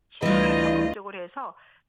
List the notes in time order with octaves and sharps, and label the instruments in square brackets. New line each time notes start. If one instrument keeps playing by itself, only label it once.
[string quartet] D2 F4 D#5 [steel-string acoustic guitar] E3 G3